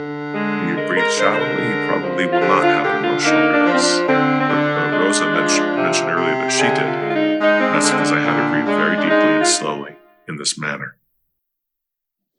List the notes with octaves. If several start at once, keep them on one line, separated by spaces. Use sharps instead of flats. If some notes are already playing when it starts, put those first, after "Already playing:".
Already playing: D3
G#3
G#3 A#4
A#4
D3 C5
C5
A#4
G#3
F3
F4
D3 G4
F4
D3 G4
F4
A#3 D#4
D4
F3
C4
D4
D3 C4
C4
D3 D4
G#3
F3
C3
C3
G4
D3 G#4
F4
G#3
F4
D#4
G#3 D#4
C4
D4
D3
C4
D4
A#2
G#3
D4
G#3 D#4
F4